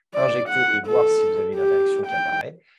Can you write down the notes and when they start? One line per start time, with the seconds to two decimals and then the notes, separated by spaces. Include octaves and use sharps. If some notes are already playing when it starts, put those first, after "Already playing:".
0.15 D5
0.49 F#5
0.88 A4
1.56 G4
2.07 G5